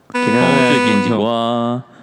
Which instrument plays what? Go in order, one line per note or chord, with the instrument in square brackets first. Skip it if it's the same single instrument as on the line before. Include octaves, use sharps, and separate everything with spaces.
[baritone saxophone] B3